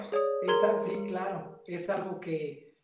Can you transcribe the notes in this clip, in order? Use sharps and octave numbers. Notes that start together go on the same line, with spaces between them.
G#4 C#5 D5 D#6
G#4 A#4 A#5 C6 G#6 G7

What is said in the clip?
es, sí, claro, es algo que,